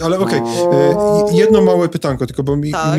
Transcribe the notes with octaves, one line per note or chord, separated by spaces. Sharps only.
A#2
F3
G#3
A4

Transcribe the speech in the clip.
Ale okej, okay. jedno małe pytanko, tylko bo mi, tak.